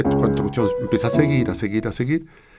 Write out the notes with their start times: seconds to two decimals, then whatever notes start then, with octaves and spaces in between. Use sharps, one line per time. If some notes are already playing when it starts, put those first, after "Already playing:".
0.05 C#2 C#3 G#3 C#4
0.59 B4
0.87 B4
1.05 C#5
1.13 E2 E3 C#4 E4 E5